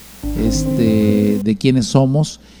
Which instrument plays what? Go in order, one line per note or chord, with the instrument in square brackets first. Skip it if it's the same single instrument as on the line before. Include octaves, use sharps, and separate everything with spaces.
[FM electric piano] G#1 [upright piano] D4
[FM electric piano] G#1
[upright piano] C4
[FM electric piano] D#3
[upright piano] C4
[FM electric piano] D#3
[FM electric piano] G2 [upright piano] C4
[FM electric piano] G2
[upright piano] B3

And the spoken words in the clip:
este, de quiénes somos.